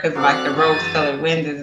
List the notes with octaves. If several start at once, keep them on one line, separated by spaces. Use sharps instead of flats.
F#3 C4 D4 A4 C5 F5 F#6
E3 G#4 F#5 A6 D#7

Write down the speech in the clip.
because like the rose colored lenses